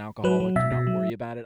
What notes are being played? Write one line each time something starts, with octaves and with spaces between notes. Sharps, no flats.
F#3 B4
F#3
B2 E5
B2
F#3